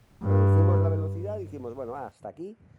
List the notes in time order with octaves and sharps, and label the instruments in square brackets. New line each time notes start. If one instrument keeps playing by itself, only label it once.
[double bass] G2